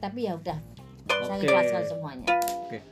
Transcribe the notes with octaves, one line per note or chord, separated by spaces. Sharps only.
B4 D5 C6
D5
F4 B4